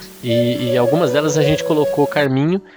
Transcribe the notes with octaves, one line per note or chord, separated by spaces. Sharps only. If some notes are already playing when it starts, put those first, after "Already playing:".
D5
C#5
D5
C#5
B4
B4
C#5
C#5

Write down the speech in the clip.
E, e, algumas delas a gente colocou Carminho